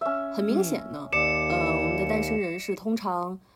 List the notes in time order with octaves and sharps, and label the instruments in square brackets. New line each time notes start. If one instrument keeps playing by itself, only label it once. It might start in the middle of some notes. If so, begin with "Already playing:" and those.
[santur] C#4 E5
[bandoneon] D#2 [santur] D5 [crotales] C#7 E7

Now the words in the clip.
很明显呢，呃，我们的单身人士通常